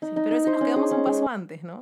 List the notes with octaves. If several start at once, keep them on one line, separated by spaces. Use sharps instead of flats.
D#4
D#4
D#4
C5
C#4
G#4
C#4
G#3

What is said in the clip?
Pero a veces nos quedamos un paso antes, ¿no?